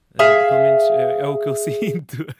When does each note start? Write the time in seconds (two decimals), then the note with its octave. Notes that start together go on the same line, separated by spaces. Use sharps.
0.19 G#4 E5 F5